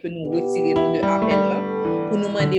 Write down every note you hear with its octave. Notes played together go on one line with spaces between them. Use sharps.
B2 B3 G4
E4
G3
A3
D3 G3 B3 D4 A4
E3
D3